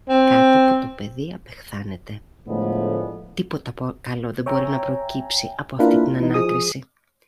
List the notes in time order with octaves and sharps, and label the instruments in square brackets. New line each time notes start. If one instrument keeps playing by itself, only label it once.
[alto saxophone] C4
[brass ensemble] A2 D3 F3 G#3 A3 B3
[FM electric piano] C#5 E5 G5 G#5 A#5
A#3 D4 E4 F4 A#4 B4
E3 D#4
F3 G#4 D#6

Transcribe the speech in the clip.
Κάτι που το παιδί απεχθάνεται. Τίποτα καλό δεν μπορεί να προκύψει από αυτή την ανάκριση.